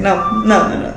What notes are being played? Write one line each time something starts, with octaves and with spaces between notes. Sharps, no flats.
D6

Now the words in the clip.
No, no, no, no.